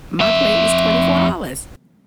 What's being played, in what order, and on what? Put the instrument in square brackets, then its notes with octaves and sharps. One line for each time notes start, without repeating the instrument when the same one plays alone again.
[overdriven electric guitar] F2 E5